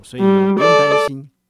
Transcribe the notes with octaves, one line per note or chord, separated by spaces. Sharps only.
G3
A4 D5